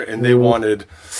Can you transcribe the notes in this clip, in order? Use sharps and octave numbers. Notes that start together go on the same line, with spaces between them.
B2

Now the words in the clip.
and they wanted